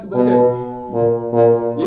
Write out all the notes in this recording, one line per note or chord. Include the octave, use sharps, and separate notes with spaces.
B2
A#2
A#2